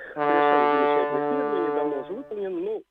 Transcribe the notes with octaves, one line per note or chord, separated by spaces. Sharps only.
D3
D3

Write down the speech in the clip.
совершенно замечательное исследование, давно уже выполнено, но